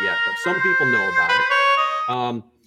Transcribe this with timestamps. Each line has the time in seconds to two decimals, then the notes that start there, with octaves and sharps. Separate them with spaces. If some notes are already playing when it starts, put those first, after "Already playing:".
Already playing: A#4
0.45 C5
1.29 B4
1.39 C5
1.50 C#5
1.77 D#5